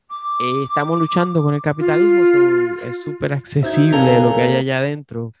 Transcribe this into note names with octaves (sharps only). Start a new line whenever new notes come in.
D6
F4
D#4 F#4 C5 E5 G6 G#6
C#3 C4 A4 A#4 A#5
A#3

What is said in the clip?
Eh, estamos luchando con el capitalismo, so es súper accesible lo que hay allá adentro,